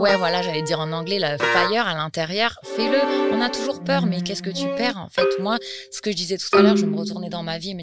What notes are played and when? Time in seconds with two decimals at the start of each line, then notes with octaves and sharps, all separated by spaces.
0.09 A#4
1.40 A#2 A#4
2.66 C4 D4 G4 A4 C#5
3.73 F3
4.56 C#4
5.18 G4 C5
6.53 G#3 F#4 G4